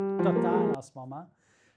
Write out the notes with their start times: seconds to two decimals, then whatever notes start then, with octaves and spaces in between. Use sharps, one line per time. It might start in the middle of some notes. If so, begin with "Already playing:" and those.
Already playing: G3
0.19 F3
0.36 A#3
0.51 G#3